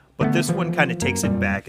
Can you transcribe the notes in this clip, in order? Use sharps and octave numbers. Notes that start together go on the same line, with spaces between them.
D3 A3 B3
E3 F3
F#2 A#3
F2 A#2 G3